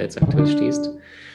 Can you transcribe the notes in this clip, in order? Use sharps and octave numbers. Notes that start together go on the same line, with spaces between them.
D#3
C#3
D3
D4